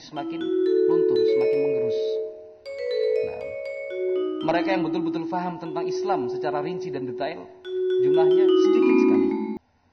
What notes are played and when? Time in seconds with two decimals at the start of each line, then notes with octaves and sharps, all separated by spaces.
0.16 E4
0.41 F#4
0.66 A4
0.91 A4
1.16 A4
1.28 C#5
1.41 D#5
1.53 D#5
2.66 C#5
2.79 B4
2.91 A4
3.03 C#5
3.16 D#5
3.41 C#5
3.66 C#5
3.90 F#4
4.16 D#4
4.41 E4
5.66 F#4
7.65 F#4
7.90 F#4
8.14 F#4
8.31 E4
8.49 D#4
8.65 G#3
8.75 C#4
8.82 B3
8.89 A3
9.14 G#3
9.31 A3